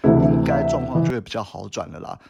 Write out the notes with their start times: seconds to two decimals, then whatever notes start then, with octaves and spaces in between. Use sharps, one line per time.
0.04 D2 C3 E3 E4
0.49 E5
0.95 E3